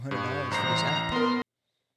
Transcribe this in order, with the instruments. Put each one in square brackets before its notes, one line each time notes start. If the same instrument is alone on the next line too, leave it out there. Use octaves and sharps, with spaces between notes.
[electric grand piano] G2
[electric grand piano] A1 C5 C7 [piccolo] A#5
[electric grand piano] B3 A#4 [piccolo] C6